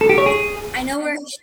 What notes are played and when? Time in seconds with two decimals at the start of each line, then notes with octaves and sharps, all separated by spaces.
0.01 A4
0.09 G4
0.18 C#5
0.26 G#4